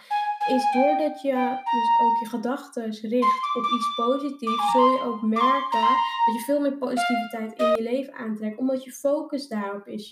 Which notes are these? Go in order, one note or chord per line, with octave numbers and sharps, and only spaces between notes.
G#5
G#5
G#5
G5
G5
A#5
C6
D6
D6
D6
D6
G#5
A#5
C6
D6
C6
A#5
C6
A#5
F5
D#5